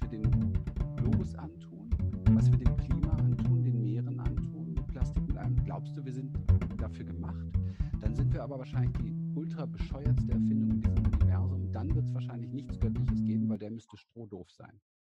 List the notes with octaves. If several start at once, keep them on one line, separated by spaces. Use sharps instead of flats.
D3
B2
A2
F#2
D3
D3
E3
D3
B2
A2
F#2
E2
E2
F#2
F#2
A2
B2
E3
D3
D3
E3
D3
A2
B2
D3
A2
B2
D3
E3
D3
E3
D3
E3
D3
B2
D3
F#2
F#2
E2
F#2
E2
F#2
D3
E3
D3
B2
D3
B2
E3
D3
E3
E3
D3
B2
A2
A2
F#2
F#2
A2
F#2
E2
F#2
B2
F#2
A2
B2
A2